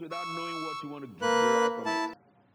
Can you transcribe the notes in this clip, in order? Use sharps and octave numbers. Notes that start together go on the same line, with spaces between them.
C#6 E6
A#3 B4 F#6
E4 A5